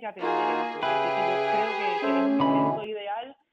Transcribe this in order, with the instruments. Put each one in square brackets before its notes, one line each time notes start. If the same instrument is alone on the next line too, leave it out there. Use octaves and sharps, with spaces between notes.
[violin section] A#3 G#4 [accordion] D#4 F4 F#4
[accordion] C#3 E5 G5 [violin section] G4 G#4 [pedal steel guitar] B4
[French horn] C#4 [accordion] A4 C5 E5
[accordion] B2 E3 [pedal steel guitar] D3 B5